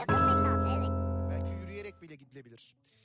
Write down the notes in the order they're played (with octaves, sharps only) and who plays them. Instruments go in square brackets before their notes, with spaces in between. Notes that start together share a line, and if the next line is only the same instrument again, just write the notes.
[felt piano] F1 G#3 E6 G#6